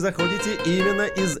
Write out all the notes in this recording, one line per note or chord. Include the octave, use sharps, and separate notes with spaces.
A#4
C5
C5
C#5
C5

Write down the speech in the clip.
заходите именно из